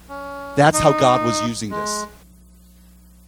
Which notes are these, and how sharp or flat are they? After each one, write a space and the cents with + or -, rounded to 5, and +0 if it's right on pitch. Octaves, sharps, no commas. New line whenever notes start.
C#4 +20
D#4 -15
G#3 +15